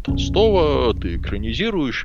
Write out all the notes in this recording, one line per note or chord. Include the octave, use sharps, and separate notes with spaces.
D1 B1 F2 C#4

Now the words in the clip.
Толстого ты экранизируешь,